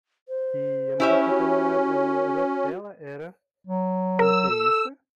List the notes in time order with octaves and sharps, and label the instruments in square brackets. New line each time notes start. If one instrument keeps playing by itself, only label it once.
[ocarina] C5
[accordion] C#4 [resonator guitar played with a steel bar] E4 G4 E5
[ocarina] F#4
[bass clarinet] F#3
[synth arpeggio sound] A#4 [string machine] E6
[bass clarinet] A4